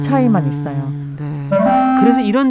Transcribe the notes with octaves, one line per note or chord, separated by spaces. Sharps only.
G3
A3
C4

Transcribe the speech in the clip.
차이만 음, 있어요. 네. 그래서 이런